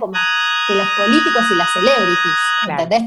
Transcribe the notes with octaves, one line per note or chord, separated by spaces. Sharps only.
A#5 D#6 F#6 G#6